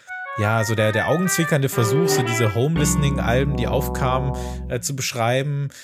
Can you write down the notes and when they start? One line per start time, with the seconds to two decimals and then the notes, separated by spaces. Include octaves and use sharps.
0.09 F#5
0.26 C#5
0.43 F5
0.60 A#5
0.76 D#4
0.94 A5
1.09 D#5
1.25 G4
1.41 D5
1.72 F3 G3
2.07 B2 D3
2.25 E4
2.76 C2 F3 D4 A#5 C#6
3.47 B2